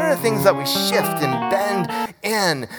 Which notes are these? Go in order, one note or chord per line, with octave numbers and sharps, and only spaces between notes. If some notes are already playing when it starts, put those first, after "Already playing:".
Already playing: F3 F4
C#3
C#4
G3
G#4
E3 G4
G4
A#3
F#4
A#3 G4
A#3 A4